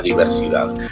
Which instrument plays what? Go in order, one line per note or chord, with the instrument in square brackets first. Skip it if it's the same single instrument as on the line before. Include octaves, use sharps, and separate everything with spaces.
[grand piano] F2 [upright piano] A#3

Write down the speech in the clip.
diversidad.